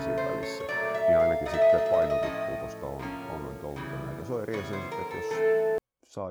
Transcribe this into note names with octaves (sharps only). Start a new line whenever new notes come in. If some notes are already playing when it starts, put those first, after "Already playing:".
Already playing: E2 C#3 F#3 A3 C#4
C5
C#5
C#5
A#2 F#3 A3 D5
E5
F5
A#2 F#3 A3 D#5
E5
D#5
E5
D#5
E5
D#5
E5
D#5
A2 F3 A#3 C#4 D#5
A2 F3 A#3 C#4
C#3 E3 G3 B3
C#3 E3 G3 B3 C#5
C5
A#4
A4
G2 E3 A3 C4 A4